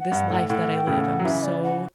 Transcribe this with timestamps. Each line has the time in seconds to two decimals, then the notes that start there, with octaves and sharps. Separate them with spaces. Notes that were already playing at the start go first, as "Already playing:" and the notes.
Already playing: F#5
0.12 G2
0.30 A2
0.49 A2 F#5
0.75 G5
0.87 A2 C#3
1.00 F#5
1.19 F#3
1.25 C#3 E3 E5
1.43 D5
1.63 F#5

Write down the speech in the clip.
this life that I live. I'm so